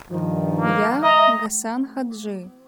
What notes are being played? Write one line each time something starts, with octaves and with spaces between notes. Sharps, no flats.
G2 D#3 F3
A#3
D#5 E5 A#5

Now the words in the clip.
Я, Гасан Хаджи,